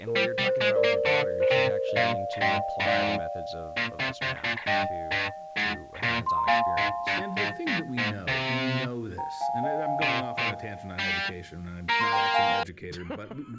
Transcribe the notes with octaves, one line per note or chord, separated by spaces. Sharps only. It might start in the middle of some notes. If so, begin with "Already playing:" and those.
A#4
G3 C5
G3
C5
G#3
C5
A#4 D5
A#3
D3 C5
C5
C3 A#4
D#5
A#2 D5 F5
G#2 D#5 G5
G2
G#2 D5 F5
A#2
C3
C3
A#2
G2 D#5 G5
G2
G#2
A#2
C6
A#5
A#2 F5 G#5
G#2
G2
G#2
G2
G#2
C3
G5 A#5
F5 G#5
G#5
D#5 G5
F5 G#5
C3
A#2
A#2
G3
A#3 A#5
C6
G5 A#5
F5 G#5